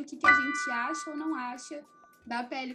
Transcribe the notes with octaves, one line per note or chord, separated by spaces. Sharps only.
D6 F#6 B6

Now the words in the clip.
o que, que a gente acha ou não acha da PL